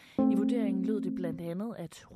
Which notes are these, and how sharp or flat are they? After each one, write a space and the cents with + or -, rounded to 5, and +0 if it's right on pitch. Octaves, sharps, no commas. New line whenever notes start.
A3 +0 C4 +15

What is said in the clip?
I vurderingen lød det blandt andet, at